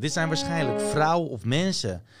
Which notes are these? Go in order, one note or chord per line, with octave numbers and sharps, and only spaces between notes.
C#4
G#3